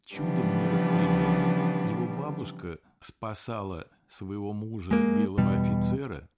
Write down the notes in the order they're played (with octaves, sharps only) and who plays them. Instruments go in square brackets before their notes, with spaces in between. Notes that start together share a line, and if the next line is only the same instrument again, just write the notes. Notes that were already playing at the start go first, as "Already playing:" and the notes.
[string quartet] C#3 E3 F3 G3 B3 D4
[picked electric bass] G#3 A#3
E2 B2 G3